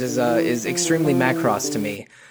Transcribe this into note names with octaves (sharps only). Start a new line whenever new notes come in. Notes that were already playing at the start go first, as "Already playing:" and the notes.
D3
E3
F3
E3
F3
E3
C3
D3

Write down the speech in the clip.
is uh, is extremely Macross to me.